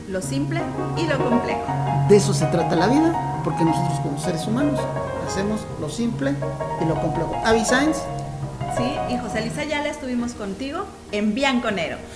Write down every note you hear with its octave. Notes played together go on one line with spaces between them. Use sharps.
C#3
C#3
C#3 C4 D#4
G#4
C#3 D#4 F#4
D#2 A#4
C5
D#3
F#4 A#4
F#2 A#4 C#5
F#2 F5 G#5
C#3 F#5 A#5
F#2 F5 G#5
C#3
C#2
D#2 D#5 F#5
D#3 F5 G#5
C#2 F#5 A#5
C#2 F5 G#5
C#3 F#5 A#5
D#2
C#3 G#5
A#5
C#3 F5 G#5
D#2
D#3
F2 D#5 F#5
C#3
C#2 C5 D#5
D#5
C3 A#4 C#5
F#2 C#5
C5
F#2 A#4
G#4 C5
D#2
D#2
C2
C2
C#3
C#3
D#3 A#4 C#5
D#2 A#4 C#5
A#5
C#2 F5 G#5
C#2 D#5 F#5
A#2 F#5 A#5
A#2 F5 G#5
F#5
F2 F5 G#5
D#3 C#5 F5
D#3 C#5 F5
C#2
D#3
C2
C2 F5
F#5
C2 C#5 F5
F2 D#5 F#5
F2
D#2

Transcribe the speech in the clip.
Lo simple y lo complejo. De eso se trata la vida, porque nosotros como seres humanos hacemos lo simple y lo complejo. Avi Sainz. Sí, y José Luis Ayala estuvimos contigo en Bianconero.